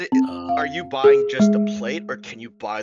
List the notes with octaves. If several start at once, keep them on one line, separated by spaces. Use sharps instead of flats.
C4
F5
G#4
G#3